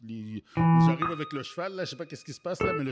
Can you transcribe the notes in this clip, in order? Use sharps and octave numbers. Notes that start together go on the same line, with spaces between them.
E3
D#6
A4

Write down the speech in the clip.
j'arrive avec le cheval, là, je sais pas qu'est-ce qui se passe, là, mais le